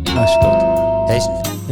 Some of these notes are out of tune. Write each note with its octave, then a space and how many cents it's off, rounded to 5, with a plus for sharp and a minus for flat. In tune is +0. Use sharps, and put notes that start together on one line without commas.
E5 +0 A#5 +0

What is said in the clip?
Ah, ist gut. Hast du?